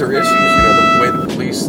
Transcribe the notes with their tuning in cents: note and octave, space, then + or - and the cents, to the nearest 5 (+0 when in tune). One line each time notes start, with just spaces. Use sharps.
E5 +0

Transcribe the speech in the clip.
are issues. You know, the way the police